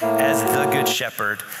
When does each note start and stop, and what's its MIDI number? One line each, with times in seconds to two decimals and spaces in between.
0.02 0.90 45
0.02 0.90 58
0.02 0.39 64
0.45 0.90 66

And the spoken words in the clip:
as the Good Shepherd,